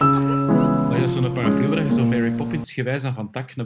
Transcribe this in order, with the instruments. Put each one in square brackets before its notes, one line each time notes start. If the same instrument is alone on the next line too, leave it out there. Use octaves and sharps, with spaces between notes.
[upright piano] C#3 E6
E3 G#3 B3
F3
G#3 C#4
A#2